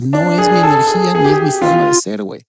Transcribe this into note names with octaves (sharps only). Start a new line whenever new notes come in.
D4
G#4
A4
G#4
G#4
G4
F4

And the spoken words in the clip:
No es mi energía ni es mi forma de ser, güey.